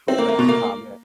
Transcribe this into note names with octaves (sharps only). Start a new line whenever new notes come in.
C4
A#3
A#3
B2
A#3